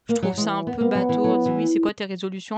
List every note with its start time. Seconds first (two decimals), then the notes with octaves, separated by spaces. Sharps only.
0.09 A#3
0.23 F#3
0.37 E3 G#3
0.67 B3
0.81 A#3 B3
0.95 F#3
1.09 E3
1.24 F#3
1.46 E3